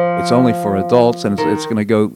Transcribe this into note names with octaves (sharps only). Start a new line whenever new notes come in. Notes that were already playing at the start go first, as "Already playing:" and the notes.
Already playing: F3
D#3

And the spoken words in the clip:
It's only for adults, and it's, it's going to go.